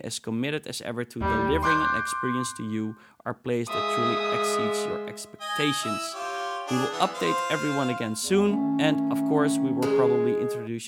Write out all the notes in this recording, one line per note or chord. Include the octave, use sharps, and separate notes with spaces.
D#2 G3
C6 D6 F#6 G6
G#3 F4 E5 D#6
D#5 G#5
E4 E5
F4 G4 C#5
D4 G#4
E3 B3
F4 C5 F5
E2
D#3 A3 C#4
G#3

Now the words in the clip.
as committed as ever to delivering an experience to you, our players that truly exceeds your expectations. We will update everyone again soon, and of course, we will probably introduce